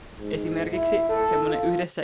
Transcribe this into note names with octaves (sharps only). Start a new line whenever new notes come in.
G#2
E4
A4
F4